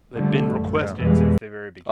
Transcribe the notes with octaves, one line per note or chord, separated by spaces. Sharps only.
D3 F3 G3 A3
A1 F#2
F2 B2 E3 F3 G3 G#3